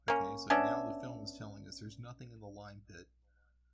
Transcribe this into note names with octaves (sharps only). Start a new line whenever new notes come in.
A#3 C#4
B3 C#4 D4 E5